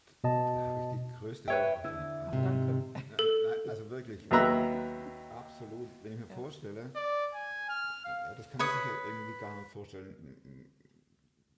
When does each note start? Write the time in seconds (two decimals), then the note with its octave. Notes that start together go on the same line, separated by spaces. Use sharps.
0.24 B2 D#5 A5
1.48 B4 C#5 E5 G5
1.84 D3 E4
2.32 G#2 C3
3.19 A4
4.31 D#2 F#3 B3 E5 A#5 F#6
6.96 D5
7.35 G#5
7.69 F6
8.05 F5
8.59 B4 C#5 D#6